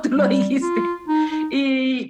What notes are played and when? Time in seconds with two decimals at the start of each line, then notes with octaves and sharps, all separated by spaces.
0.15 G3
0.62 F4
1.08 D#4
1.31 D#4